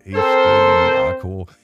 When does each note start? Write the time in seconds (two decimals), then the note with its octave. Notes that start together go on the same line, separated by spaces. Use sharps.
0.15 C4 A4 A#4 C5